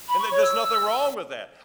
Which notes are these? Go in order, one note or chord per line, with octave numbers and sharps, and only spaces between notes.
B5
C#6
C#5
E6